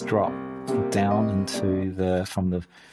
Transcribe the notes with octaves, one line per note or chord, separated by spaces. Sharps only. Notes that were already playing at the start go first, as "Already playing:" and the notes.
Already playing: C2 C3 G3 A#3
C2
C3 G3 A#3
C2 D#5
C3 G3 A#3 D5